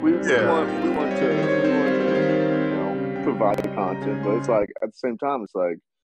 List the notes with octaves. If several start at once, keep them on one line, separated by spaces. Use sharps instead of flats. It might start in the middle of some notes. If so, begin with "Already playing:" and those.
Already playing: A#2 G3 C4 D#4 G#5
G3
A#2
D#4 F5
G5
C4 F5
G3 D#5
C#5
D#3 C#5
C#5
C5
D#3 C#5
C4 C5
G3 F5
C5
D#3
F5
D#3
C4
G3
C#3
C#3 G5
C#4
G3 D#5
C#3
A#5
C#3 G#5
C#4 C6